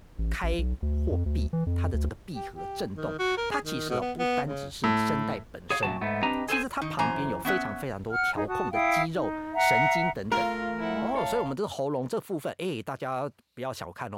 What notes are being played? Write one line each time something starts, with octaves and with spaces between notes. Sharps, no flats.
A1
A1
B1
D2
F2
D2
E3
F2
D2
G4
G4
D#3
F#4
A#4
G#4
D#3
B2
B3
B3
C#3
A2
G#4 C#5 F5
F#2 A#2 F#3 F#4 A5
G#2 A3 B3
C4 D4 G4 B4 D#5 A#5
G#4 A4 C5 G#5
D#3 D#4
F#2 E3 C5 G#5 A#5
B3 C#4 E5 F#5
F#5 F6
D#4 G#4
F#4 A5 D#6
E4 F5 G5 D#6
D#4
E5 F#5 A#5
A3 F4 A#4 F5
E4 F#5
C#5 F5 A5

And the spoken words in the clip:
开或闭，它的这个闭合震动，它其实啊不单只是声带本身，其实它旁边有非常非常多调控的肌肉、神经等等。哦，所以我们这个喉咙这部分，哎，大家不要小看哦。